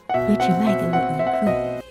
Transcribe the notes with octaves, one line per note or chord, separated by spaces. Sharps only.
F#5
B2 E5
C4 F#5
B2 E5
C4 F#5
C4 E5
F#5
E5
B2 D#5